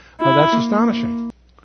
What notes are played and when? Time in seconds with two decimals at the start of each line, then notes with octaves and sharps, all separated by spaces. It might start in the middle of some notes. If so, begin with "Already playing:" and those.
0.21 E4
0.53 A#3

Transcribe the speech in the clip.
uh, that's astonishing.